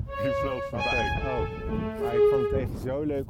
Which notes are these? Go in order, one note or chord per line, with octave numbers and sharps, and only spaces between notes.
C#5
G#5
A4
A3
G#4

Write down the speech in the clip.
Die vloog voorbij. Oh. Maar ik vond het even zo leuk.